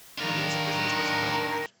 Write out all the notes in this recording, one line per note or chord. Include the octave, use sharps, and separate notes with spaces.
D#3 D4 A#4 F5